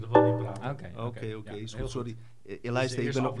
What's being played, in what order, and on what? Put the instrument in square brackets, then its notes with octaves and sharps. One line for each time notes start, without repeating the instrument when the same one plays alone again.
[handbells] D#4 G4 B4 D5 G#5 A5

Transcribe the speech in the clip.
microfoon in praten. Oké, Oké, Is goed, sorry. Eh, de luister, ik ben, op.